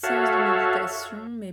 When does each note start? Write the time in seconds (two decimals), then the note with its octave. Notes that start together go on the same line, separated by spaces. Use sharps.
0.03 F#4 A4 C#5 E5 F5